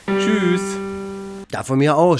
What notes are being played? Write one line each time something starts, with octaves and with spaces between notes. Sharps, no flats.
G3